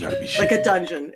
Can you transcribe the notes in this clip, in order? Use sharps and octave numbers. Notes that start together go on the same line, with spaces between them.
C#5
D#5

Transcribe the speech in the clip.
got to be like a dungeon.